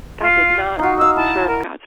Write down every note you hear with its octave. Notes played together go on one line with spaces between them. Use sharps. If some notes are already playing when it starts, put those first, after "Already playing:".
F4
D#4 F4 F#4
D#5 F5 E6
E4 A5
A#4